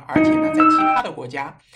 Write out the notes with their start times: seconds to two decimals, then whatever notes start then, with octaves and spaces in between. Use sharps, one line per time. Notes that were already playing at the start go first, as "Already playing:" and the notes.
0.16 D#4
0.60 E6
0.78 G5